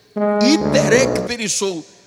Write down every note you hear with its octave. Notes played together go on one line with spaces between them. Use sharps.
G#3
D2
B1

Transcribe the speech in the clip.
hiperec perissou